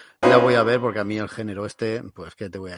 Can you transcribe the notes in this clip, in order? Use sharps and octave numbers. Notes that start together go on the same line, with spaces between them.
C4 C#4 D#4 F4 F#4 B4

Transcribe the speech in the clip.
la voy a ver porque a mí el género este, pues, ¿qué te voy a